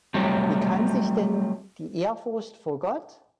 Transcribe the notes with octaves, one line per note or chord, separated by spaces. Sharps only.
F#3 G3 A3 C4